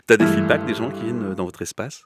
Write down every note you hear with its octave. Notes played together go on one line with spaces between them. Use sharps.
G2 E3 G#3 A3 E4 F6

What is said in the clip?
T'as des feedbacks des gens qui viennent euh, dans votre espace?